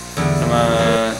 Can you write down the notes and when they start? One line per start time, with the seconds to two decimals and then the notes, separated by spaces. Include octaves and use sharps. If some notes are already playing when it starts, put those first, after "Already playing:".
Already playing: F4
0.17 E2 D3 G3
0.79 E3 A#3